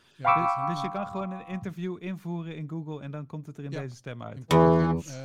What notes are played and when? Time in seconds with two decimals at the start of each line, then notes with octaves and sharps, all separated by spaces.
0.25 F5 G5 B5 C#6 D6 E6
4.51 E2 E3